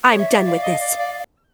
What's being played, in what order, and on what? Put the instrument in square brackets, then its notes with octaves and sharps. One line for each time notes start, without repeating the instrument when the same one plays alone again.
[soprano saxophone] C#5
[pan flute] E5
[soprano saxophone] D5
[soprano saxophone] D5 [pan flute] F5
[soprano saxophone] D#5
D5
D5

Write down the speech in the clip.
I'm done with this.